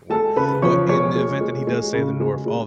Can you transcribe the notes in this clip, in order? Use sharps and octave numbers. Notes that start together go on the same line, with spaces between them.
G#3 A4 A5
C#3 B4 B5
F3 C#5 C#6
G#3 C#5 C#6
G#3
G#3
G#3
C#3
G#3
G#3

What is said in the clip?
to win, but in the event that he does save the North, all